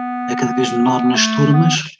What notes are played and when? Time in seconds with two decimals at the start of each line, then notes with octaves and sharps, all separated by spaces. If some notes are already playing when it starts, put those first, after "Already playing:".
Already playing: B3
1.14 A3
1.54 B3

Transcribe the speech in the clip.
é cada vez menor nas turmas,